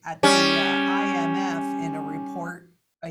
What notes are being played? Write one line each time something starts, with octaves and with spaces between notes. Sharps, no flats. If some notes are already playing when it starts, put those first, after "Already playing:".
G3 C#4